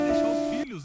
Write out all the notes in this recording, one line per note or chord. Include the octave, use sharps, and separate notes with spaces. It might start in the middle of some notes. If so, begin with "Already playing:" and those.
Already playing: D4 F4
E4